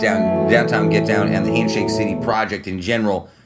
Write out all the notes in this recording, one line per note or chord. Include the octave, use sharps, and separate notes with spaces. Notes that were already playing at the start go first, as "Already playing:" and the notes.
Already playing: A3
F#2
E3
E3
E3
A2
A2
E3 A3
E3
A2 F#3
A2
E2 A3
E2
B2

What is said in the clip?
Down, Downtown Get Down, and the Handshake City project in general.